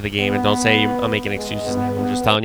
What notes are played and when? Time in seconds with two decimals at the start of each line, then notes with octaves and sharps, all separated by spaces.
0.20 B3
1.37 G#3
1.66 B3
1.95 B3